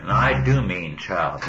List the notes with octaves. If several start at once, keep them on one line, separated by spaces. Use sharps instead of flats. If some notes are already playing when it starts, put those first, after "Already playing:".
C2